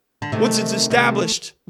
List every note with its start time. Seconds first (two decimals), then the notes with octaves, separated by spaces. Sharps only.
0.22 D3
0.32 C3 D#3 A3
0.90 C3 D#3 A3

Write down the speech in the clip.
once it's established,